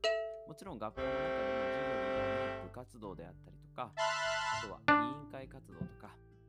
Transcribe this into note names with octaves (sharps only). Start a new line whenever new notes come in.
A4 E5 E7
G3 A3 C4
E5 A5 B5 C6 F6 F#6
D4